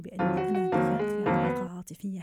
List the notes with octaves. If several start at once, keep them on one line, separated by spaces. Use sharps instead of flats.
F2 D#3 F#3 F4
F#4
F#4
F2 D#3 F#3 A#3
G#3
F2 D#3 F#3 A#3
B3